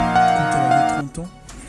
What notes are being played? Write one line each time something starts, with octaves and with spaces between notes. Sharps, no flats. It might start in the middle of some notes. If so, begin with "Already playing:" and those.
Already playing: A#2 F3 A#3 D#4 F5 F#5
F#5
F5